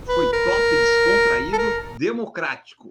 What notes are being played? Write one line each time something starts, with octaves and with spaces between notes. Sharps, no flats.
B4
A#4
A4
A#4